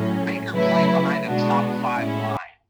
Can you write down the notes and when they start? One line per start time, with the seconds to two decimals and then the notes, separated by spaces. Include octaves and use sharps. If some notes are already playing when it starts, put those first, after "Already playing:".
Already playing: A2 F#3 C#4
0.53 C#3 F#3 A3 E4 B4
1.25 B2 G#3 B3 D4 F#4
1.97 A2 G#3 C#4 E4